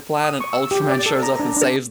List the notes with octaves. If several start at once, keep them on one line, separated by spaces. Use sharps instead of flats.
D#6
C#6
E6
G4
D5
A4
A#5
D4
D4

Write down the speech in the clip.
plan and Ultraman shows up and saves